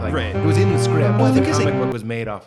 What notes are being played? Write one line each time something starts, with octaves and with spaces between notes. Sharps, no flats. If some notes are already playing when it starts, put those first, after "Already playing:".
Already playing: F2
G#2 G3
A#2
G#3
C4
G2 G3
G#2
A#2
C3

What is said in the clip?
Like Right. it was in the script, Well, I the think they- comic book was made off